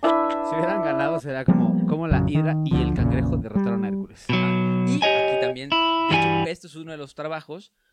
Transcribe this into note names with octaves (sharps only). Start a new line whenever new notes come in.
D4 E4 B4 E5
F3 G3 A#3 B3
A1 F2 C#3 F#3
D#3
D2 D3 F3
A#1 E2 A#2 C#3
G3
B2 F#3
G4 C#5 D#5 G#5
E4
G2 E3 G3 E4 F#4 G#5